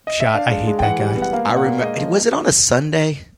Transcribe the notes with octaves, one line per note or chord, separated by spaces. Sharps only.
D#5
E5
D4 F5
G#3
G#3
G5
E3 F#5
G3
B3
F#5
A#3 F5
A#2
F#5
A#3
G#3 D#5
F3